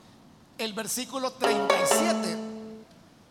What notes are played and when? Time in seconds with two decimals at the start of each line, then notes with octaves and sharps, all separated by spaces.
1.44 C#3
1.70 C#5
1.91 A3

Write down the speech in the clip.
el versículo 37.